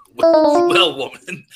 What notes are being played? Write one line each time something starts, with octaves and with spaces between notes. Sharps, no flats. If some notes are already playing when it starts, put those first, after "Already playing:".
E4
D#4
D4
F4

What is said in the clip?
well, well woman